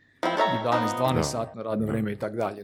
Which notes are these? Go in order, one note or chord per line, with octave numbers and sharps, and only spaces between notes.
F3 C4 E4 G5
A4 C#5 E5 A#5
F3 B3 D#4
D#3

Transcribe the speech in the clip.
11-12 Da. satno radno vrijeme i tako dalje.